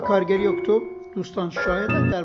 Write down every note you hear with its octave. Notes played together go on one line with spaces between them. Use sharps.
D5 B5
F4 F#4 C#7
B4 C#5 F6 G#6 A6
F#1 B2 F3 D#6 A6 E7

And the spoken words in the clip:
کارگری اکتبر دوستان شاهدن در